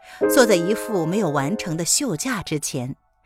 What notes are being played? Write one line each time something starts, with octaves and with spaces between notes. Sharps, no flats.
D#4 G#4 C5